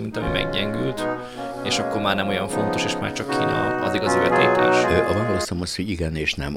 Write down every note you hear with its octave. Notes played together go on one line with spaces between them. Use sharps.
D#4
B2 C#4 F4
G#3
B2
B2 B3 D#4
B3
B2
A#3 C#4
B2
C#4
B3
G#3 A#3 C#4
F3
C#3
F3 B3 D#4
C#3
C#3
B2 D#4 F#4
B2
F#3
B2 C#4 F4
F#3 F4 G#4
B2 D#4 F#4
G#3 F4 G#4
G#3